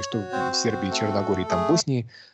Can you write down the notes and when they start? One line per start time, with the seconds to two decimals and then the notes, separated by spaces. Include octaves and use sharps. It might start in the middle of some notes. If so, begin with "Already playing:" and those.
Already playing: C#5
0.12 F#4
0.32 C4 C5
0.52 F#4
0.72 C4
0.91 A3 A4
1.10 F#4
1.31 A3
1.50 A3 G#4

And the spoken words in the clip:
что в Сербии, Черногории, там Боснии,